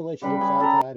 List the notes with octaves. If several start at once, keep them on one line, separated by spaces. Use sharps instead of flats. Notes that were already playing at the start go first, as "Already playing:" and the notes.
C#3 G3 B4 B5
G#4
A4 A#5